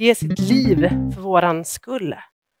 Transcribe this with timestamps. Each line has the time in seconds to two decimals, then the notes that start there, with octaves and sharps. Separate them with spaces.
0.22 D#3
0.30 F#3
0.39 C3 G3
0.52 A3
0.64 C2 C4
0.77 D4
0.90 C2 C4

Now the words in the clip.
ge sitt liv för våran skull.